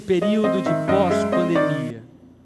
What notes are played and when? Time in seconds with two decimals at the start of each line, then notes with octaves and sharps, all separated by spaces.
0.21 G#3 D#5
0.44 C4 D#5
0.66 D#3 E5
0.88 F#2 D#5
1.10 G#3 E5
1.32 C4 D#5
1.55 D#3 D5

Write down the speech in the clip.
período de pós-pandemia.